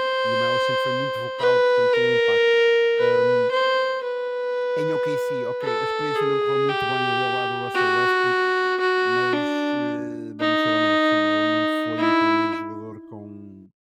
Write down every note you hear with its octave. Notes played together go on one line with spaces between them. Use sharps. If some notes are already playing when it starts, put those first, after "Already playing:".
Already playing: C5
B4
A#4
B4
C5
B4
A4
G#4
G4
F#4
F#4
D4
D#4
E4